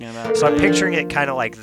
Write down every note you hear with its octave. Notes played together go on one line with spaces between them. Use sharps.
A#3
A#3
D4
D#3
F3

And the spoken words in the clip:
about. so i'm picturing it kind of like